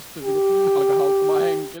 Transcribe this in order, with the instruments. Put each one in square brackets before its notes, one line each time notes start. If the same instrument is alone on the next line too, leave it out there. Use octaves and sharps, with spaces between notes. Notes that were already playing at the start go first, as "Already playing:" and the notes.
[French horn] G4